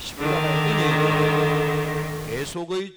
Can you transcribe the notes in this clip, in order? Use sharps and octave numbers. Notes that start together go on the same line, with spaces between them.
D3 D#3